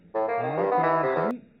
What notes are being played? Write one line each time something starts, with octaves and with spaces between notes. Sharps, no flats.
A2
A#3
D#3
G2
B3
E3
C3
E2